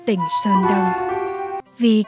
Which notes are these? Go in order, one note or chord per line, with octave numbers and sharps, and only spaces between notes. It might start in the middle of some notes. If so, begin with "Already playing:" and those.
Already playing: F4
B5
G4
F#4 A5
F4
F#4
G4 G5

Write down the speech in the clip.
tỉnh Sơn Đông. Vì